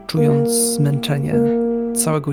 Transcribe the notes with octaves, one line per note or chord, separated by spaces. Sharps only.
A#3
A#3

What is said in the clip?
czując zmęczenie całego